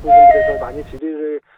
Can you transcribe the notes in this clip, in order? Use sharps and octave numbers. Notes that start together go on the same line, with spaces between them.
F5
D#5